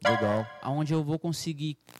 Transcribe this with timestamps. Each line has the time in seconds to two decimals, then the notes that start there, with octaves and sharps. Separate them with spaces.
0.05 D5 F5 F#5 B5 C6 G#6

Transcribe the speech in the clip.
Legal. onde eu vou conseguir